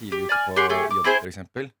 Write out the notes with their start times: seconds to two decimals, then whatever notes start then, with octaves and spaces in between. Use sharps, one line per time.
0.12 G4
0.29 D5 G#5 F6
0.56 G4 G#4 F#5 C6
0.69 A3 G4 G#4
0.90 D6
1.04 C4 E4 G#4 C5